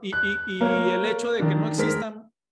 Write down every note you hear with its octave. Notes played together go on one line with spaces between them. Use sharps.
F#6
A#3 A#4 C#5
D#3 D4
G#3 A#4 B6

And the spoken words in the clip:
Y, y, y, el hecho de que no existan